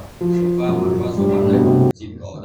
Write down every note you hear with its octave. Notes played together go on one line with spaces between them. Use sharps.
F3
F#2 F#3
G2 G3
G2 G3
A2 A3
B2 B3
C3 C4